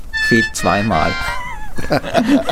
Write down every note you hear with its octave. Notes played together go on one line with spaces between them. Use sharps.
A5
D4 D#5
C#4 A#4 F5 G5 C6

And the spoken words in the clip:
Fehlt zweimal.